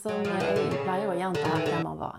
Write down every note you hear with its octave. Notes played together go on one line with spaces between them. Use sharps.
F#3
F3
E3
D3
C#3
D3
D#3
E3
D3